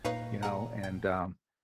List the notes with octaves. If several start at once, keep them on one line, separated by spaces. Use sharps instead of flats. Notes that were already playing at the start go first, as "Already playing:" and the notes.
A#2 D#4 A#4 B4 C#5 F5
G#4 F#5 A#5
G5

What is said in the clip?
you know, and um,